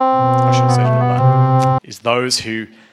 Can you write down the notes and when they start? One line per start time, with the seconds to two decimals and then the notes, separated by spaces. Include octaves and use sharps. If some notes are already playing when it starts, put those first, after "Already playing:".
Already playing: C4
0.17 B2
0.68 B3
0.83 A3
1.00 B3
1.17 C3 C4